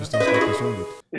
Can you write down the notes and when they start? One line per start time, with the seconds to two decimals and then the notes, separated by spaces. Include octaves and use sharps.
0.13 D#5
0.20 B4
0.27 E4
0.34 F#4
0.41 G#4